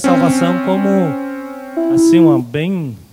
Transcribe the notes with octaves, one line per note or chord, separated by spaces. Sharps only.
C4 C#4
E4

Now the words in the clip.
salvação como assim uma bem